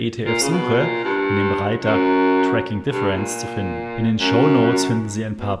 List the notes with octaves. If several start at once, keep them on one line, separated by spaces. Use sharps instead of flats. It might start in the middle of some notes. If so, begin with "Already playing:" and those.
A#2
C#3
B2
A#2
G2
F#2
G2
A#2
F#2
B2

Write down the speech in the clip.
ETF-Suche in dem Reiter Tracking Difference zu finden. In den Show Notes finden Sie ein paar